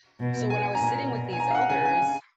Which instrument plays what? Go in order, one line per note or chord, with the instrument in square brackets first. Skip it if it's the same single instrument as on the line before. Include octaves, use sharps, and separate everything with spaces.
[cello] B2
[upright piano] G#5
G#5
A#5
[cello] A#2 [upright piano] G#5
[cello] B2
[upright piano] G#5
A#5
F5
F#5
[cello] C#3 [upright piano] G#5
[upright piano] G#5